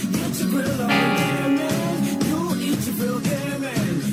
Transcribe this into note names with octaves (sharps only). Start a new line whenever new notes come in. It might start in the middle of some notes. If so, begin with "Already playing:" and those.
C#4 D4 G4 G#4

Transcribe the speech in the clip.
Get your grill on there, man. You eat your grill there, man.